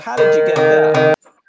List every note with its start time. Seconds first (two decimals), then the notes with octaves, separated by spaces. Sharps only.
0.17 D#3
0.56 D#3
0.95 D#3